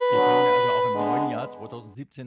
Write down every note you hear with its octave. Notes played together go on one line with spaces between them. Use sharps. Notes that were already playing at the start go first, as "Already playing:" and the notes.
Already playing: B4
D3 F#3 B3
D3 G#3 B3